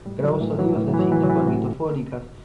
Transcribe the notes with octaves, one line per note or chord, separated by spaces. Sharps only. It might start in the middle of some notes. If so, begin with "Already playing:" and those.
A2 G3
E3 F#3
A2 E3
E3 F#3
A2 E3
F#3
E3
F#3
A2 E3
F#3
E3
E4
A2 F#4